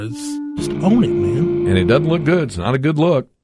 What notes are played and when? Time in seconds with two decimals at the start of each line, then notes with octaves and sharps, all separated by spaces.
0.08 D4
0.58 F#1 D3 G#3 F4
0.80 F4